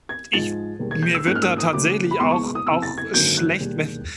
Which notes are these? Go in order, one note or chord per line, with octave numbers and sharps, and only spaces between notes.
G#6
G#2 F3 G#3 A6
E1 D#2 D#3 G3
G#6
G6
E6
G#2 F3 A#3 C#4 F#6
F6
E6
D#6
D#2 C#3 F#3 A3 D6
B5
F#1 E2 B2 G#3 B3 C6
C#6
D#6
F#1 E2 C3 E6
A6
G#6
G#1 F#2 D3 F#3 A#3 G6
F#6
E1 D#2 D#3 G3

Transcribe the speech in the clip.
ich, mir wird da tatsächlich auch, auch schlecht, wenn,